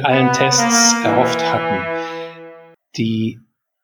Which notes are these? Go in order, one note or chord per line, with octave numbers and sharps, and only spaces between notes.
B3
A#3
E3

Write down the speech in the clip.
allen Tests erhofft hatten. Die